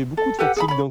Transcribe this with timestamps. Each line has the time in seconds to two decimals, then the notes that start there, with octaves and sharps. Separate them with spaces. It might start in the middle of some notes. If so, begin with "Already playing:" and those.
0.17 A4
0.39 G4 A4 B4 F#5
0.56 G#4 F#5 B5
0.68 C#5 B5